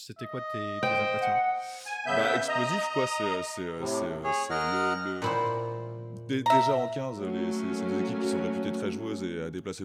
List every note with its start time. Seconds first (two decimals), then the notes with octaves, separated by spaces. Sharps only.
0.19 D#5
0.83 C5 G5
1.21 F#5
1.86 G#5
2.06 C#3 B3 E5 G6
2.48 D#5 A#5
3.78 A2 C3
4.24 G#4 C#5
4.50 A#4 D#5 F#5 F6
5.22 A#2 E4 C5
6.46 E5 A#5
7.17 F#3 A3 A#3 C#4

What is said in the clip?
C'était quoi tes, tes impressions? Bah explosif quoi. C'est c'est c'est le, le déjà en 15, les, c'est, deux équipes qui sont réputées très joueuses et à déplacer